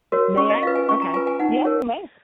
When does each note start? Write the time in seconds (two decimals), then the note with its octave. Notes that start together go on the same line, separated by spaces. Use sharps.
0.12 F#4 A#4 C#5
0.37 C#4 C#6
0.50 D#5
0.63 F4 B4 F5
0.75 G#5
0.88 C#4 C#6
1.02 A#5
1.14 F4 B4 G#5
1.27 G#5
1.40 D#4 F#5
1.65 A#4 C#5